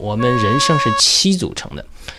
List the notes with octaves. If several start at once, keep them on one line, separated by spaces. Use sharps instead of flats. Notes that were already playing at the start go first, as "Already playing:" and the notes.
C#5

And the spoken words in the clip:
我们人生是七组成的。